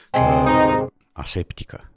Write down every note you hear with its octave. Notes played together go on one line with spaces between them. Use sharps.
C3 G#3 C4
D#4